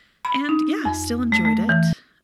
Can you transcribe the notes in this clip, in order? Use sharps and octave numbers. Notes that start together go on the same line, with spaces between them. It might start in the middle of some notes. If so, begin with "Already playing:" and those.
B5
D#4
F2
A3
A3
E3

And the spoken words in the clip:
And yeah, still enjoyed it.